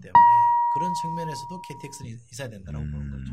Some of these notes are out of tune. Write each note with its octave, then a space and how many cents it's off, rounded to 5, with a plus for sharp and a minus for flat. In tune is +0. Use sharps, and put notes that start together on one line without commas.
A#5 +35